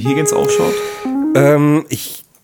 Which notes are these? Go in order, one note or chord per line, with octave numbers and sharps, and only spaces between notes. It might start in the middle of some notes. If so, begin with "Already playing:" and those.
G#4
C4
C#4
D#4
F4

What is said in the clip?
Higgins ausschaut. Ähm, ich.